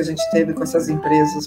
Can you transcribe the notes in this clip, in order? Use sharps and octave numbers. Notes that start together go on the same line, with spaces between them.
E5
G#3
C4
B2
G4
A5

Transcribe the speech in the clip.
a gente teve com essas empresas